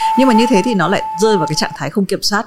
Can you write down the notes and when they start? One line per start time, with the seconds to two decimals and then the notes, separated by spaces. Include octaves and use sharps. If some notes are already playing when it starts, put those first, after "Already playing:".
Already playing: A5
0.79 A5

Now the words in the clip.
nhưng mà như thế thì nó lại rơi vào cái trạng thái không kiểm soát